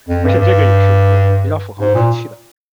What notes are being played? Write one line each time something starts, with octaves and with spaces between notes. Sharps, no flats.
F2
G2
G2
G#2
A#2